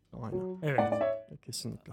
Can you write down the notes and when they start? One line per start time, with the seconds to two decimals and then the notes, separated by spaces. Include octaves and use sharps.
0.32 F#3
0.78 A2 D5 F#5
0.92 D5
1.01 C#5 E5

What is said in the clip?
Aynen. Evet. Kesinlikle.